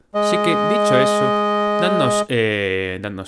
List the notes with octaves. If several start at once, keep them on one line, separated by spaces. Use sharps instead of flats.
G#3 D#5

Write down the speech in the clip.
Así que dicho eso, dadnos, eh,